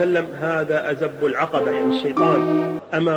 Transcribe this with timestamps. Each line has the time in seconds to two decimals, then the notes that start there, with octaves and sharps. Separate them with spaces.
1.56 C4 A4
2.17 E3 D#4 F#4 D6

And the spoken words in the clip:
عليه وسلم هذا أزب العقبة يعني الشيطان. أما